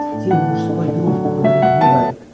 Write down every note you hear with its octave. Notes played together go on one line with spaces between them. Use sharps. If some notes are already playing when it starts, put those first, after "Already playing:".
Already playing: D4 A5
A2
E3 F#5
A2
D3
D3
F#3
D3
F#3 E5
F#3 F#5
B3 A5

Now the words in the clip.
стиль мужской дружбы подразумевает–